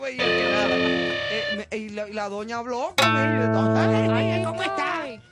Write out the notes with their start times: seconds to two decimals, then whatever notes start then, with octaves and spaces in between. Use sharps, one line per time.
0.19 F2 D5 D#5
2.98 A2 A3 C#4